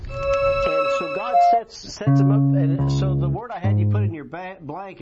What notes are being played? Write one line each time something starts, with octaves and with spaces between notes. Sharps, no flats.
C#5 E6
F5
C#3
C#2
G#2